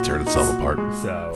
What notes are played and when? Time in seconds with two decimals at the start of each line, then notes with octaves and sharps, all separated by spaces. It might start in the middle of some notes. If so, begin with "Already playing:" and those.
Already playing: A#2 F#4
0.27 D#4
0.36 A#2 F#4
0.78 G#3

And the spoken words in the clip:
turned itself apart So-